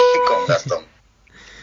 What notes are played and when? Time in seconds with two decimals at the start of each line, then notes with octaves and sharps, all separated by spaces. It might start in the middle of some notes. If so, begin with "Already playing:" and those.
Already playing: B4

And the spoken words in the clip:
con Gastón.